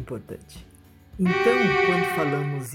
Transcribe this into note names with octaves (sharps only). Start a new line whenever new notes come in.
F#4 G4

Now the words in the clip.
importante. Então, quando falamos